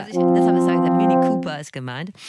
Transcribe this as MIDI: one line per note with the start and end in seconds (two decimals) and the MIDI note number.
0.14 1.54 53
0.14 1.54 60